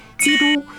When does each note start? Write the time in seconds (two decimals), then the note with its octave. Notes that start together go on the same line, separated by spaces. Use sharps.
0.19 C#7
0.22 D#7
0.25 F#7
0.28 A#6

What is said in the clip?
基督